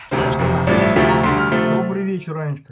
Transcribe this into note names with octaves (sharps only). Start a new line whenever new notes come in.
E1 D2 C3 C5
F1 E2 C3
A1 G2 F3 A3 D5
E5
D2 C3 F3 A3 E5
A#5
D2 D3 G3 C6
F6
C3 F3 A3